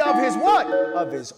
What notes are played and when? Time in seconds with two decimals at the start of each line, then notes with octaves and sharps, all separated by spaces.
0.06 D#4 E4 F#5 G#5 D6
0.46 A#4
0.68 E4 C#5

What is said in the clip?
of his what? Of his